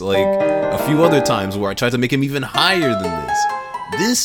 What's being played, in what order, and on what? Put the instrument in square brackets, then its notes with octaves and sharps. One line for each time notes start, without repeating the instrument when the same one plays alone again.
[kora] G3
D#3 G4 D#5
D4 C5
A#3 E4
D4 G4 G#4
[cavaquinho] F4
E5
A4
G#5
C5
B5
A4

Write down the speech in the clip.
like a few other times where I tried to make him even higher than this. This